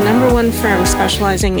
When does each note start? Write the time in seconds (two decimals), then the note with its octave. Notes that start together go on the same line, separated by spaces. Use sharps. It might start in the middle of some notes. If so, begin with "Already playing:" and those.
Already playing: A#2 G3 A#3 D#4 F#4
0.47 G3 B3 D#4 G#4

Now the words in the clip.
number one firm specializing